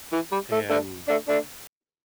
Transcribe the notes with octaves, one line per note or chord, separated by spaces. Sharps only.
E3
G3
A3
A3 D4
A3 D4
A3 D4